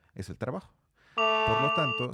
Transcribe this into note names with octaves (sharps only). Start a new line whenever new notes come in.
A3 D6 F7